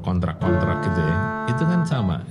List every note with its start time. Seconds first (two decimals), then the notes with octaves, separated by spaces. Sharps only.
0.41 D3 G#3 A3 F4 C#5
1.91 E5 G#5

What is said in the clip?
kontrak-kontrak gitu ya, itu kan sama.